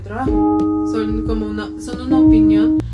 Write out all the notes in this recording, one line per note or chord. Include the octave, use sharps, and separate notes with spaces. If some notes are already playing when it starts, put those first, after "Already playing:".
D#4 G#4
D#4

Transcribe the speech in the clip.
trabajo. Son como una son una opinión